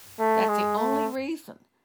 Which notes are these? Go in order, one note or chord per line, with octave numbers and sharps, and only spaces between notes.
A3
G#3
A3